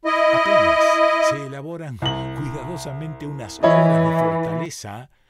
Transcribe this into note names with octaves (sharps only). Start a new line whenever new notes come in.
E4 D#5
C2 F#7
E3 E4 C#5 D#5